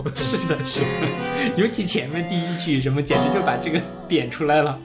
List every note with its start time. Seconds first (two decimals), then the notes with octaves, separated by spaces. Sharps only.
0.16 C4
0.73 C#3 F3 G#3 F4 F#4
1.16 B3 G4
1.50 A2
2.08 F3 F5
3.11 C#3 E3 F#3 B3